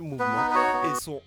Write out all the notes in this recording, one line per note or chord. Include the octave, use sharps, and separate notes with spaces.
B3 B4
D#4
B4
F#4 C#5
B3